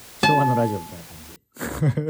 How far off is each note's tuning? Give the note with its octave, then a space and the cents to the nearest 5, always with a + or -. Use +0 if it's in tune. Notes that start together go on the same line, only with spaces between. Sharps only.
A5 -30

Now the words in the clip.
昭和のラジオみたいな感じ。